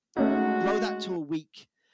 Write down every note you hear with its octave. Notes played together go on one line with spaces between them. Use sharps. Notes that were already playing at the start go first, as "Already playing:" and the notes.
G#3 A3 C#4 D#4 F#4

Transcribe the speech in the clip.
grow that to a week,